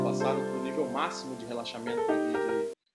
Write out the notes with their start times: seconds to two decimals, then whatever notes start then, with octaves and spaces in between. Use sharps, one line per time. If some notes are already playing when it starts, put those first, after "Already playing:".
Already playing: C3 G3 D4 F4
0.20 A4 C5
1.87 A#4
1.97 A4
2.08 D#4 G4
2.34 G4 A#4
2.49 A#4